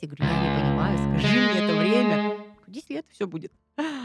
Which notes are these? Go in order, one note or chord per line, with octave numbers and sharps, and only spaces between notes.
C#2
G#3